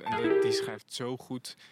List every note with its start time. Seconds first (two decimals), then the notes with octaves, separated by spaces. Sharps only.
0.06 A5
0.12 G#4
0.18 A#4
0.24 E4
0.30 G4